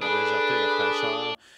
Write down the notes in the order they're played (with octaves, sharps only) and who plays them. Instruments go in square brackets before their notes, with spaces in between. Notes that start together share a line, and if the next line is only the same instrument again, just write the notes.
[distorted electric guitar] D4 [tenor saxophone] G#4 [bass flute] A4 [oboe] B4